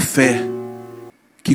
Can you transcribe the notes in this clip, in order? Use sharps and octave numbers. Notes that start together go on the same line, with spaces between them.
A#2 F#4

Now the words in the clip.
fé que